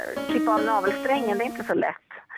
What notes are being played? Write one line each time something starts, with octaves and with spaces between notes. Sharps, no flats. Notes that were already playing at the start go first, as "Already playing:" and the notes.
C#4
D#4
C#4
C#4
A#3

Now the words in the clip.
klippa av navelsträngen, det är inte så lätt.